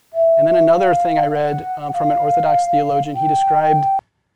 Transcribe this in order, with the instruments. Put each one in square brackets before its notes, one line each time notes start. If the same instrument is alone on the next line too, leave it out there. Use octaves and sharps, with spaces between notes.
[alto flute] E5
F5
F#5
F5
G5